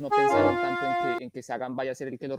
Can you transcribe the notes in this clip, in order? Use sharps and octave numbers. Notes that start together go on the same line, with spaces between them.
G#4 G#5
G2 D#3 A#3 C#4 F4 F5